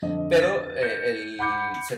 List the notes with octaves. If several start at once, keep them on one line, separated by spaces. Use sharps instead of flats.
F2 D3 D#5
A6
G6 C#7
F#5 B5 D6 G6 C#7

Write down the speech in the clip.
Pero eh, el, se